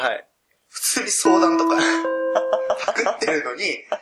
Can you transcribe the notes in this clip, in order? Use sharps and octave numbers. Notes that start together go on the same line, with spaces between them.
E4
C5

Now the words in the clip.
はい。普通に相談とか、パクってるのに、